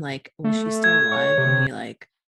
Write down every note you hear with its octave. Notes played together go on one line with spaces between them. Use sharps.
A3
G#6
C#5
C3